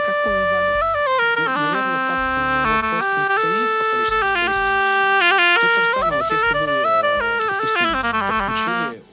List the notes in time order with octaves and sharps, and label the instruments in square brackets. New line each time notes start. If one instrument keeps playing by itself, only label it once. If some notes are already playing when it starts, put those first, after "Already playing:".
Already playing: [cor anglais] D5
E5
D5
C5
A#4
A#4
C4
D4
C4
A3
A3
G4
G4
A4
A4
G4
F4
G4
F4
G4
F4
A#4
C5
E5
D5
E5
A4
A#4
D5
D5
E5
D5
A#4
A4
G4
A4
F4
E4
C4
A#3
A3
G3
A3
G3
A3
A#3